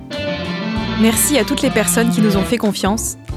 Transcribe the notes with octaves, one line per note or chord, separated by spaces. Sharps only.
D4
F3
G3
A3
G3
A3
G3
F3
E3
E3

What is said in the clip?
Merci à toutes les personnes qui nous ont fait confiance